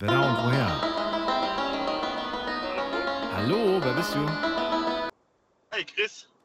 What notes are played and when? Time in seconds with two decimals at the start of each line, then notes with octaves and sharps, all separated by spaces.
0.08 F4
0.23 A#3
0.39 A#3
0.53 G3
0.68 D#4
0.83 E4
0.97 G#3
1.13 E4
1.28 C4
1.43 G3
1.58 C#4
1.73 D#3
1.87 D#3
2.03 B3
2.18 B3
2.33 B3
2.47 D#4
2.63 F#3
2.78 C#4
2.93 F4
3.07 C#4
3.22 A#3
3.38 D#4
3.53 F3
3.67 F3
3.82 D4
3.97 G#3
4.13 G#3
4.28 D4
4.43 E4
4.58 B3
4.72 E4
4.87 B3